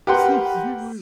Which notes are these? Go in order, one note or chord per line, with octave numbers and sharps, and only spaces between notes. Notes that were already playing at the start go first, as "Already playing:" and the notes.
G4 A#4 B4 F#5 C6 G6